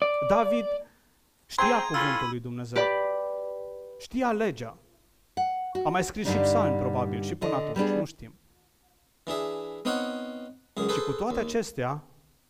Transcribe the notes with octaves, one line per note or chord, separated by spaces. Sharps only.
D5
C4 G#4 G5 A#5 C6 G#6 D#7
A2 F4 B5 E6
G4 B4 D5 B5
F#5
F#4
G2 B2 D3 G3 D4 D#4
D3 D#5
G3 B3 D4 G#4
E3 D4 G#4 E5
B3 C4 D#4 C#5 F5 F#5
C#2 F#2 G#4
G#4 A4 B4 C5
D#2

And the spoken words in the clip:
David știa cuvântul lui Dumnezeu, știa legea. A mai scris și psalmi, probabil, și până atunci, nu știm. Și cu toate acestea,